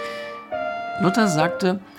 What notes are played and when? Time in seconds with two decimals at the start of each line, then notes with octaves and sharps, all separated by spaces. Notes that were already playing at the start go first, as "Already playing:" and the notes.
Already playing: A#4 D5
0.52 D#5 F5
1.23 D#5
1.40 C5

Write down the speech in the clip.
Luther sagte,